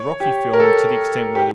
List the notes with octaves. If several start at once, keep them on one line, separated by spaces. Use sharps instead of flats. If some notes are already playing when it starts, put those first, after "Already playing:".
Already playing: C#5
G4
A#4
A4
G4